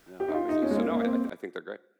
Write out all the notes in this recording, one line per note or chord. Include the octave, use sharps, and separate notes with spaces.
G4
D#4
F4
D#4
C#4
G#3
A#3
A#3
C4